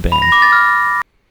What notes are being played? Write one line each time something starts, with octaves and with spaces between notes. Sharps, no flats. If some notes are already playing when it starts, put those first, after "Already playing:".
B5
A#6
D6
A6
F6